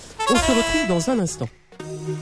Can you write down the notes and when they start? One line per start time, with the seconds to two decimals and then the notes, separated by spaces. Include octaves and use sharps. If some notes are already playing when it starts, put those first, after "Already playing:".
0.19 A4
0.27 C#5
0.34 F4
0.42 E4